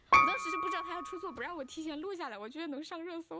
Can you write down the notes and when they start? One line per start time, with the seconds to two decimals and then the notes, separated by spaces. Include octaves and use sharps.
0.13 C#6 D#6 C#7 D7